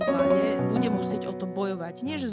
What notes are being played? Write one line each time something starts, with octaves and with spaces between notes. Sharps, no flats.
D#5
F#2 C#4 C#5
C#4 C#5
F#3
C#4 C#5
B3
B2
F#2 B3
F#3
F#3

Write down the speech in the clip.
vláde bude musieť o to bojovať. Nie, že